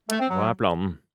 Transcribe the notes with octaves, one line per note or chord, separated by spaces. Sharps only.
A3
C4
F#3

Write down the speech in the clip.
Hva er planen?